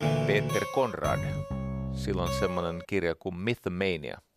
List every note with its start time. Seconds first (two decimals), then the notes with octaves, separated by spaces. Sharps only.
0.01 D2 A#2 E3
0.49 C5 C#5
1.04 G1 F2 C#3 C#5
1.50 C2
2.26 C#5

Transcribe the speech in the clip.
Peter Conrad. Silloin semmoinen kirja kuin Mythomania,